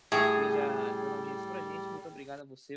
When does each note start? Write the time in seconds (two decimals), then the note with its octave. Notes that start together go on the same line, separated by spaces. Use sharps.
0.12 A2 G3 G#4